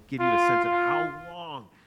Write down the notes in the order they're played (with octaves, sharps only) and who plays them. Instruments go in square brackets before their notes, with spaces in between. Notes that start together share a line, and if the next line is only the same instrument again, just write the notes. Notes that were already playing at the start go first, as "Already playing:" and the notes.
[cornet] F4
F4